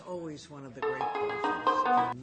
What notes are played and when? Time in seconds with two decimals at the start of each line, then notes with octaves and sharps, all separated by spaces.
0.82 A4
1.01 G#5
1.15 G#4
1.29 G#4
1.44 D#4
1.67 C5
1.85 B3
1.97 E4